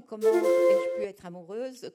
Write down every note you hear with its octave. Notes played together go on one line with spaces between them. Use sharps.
A4
F4
C5